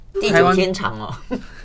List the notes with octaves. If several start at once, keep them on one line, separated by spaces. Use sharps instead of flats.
G4
G#4
G4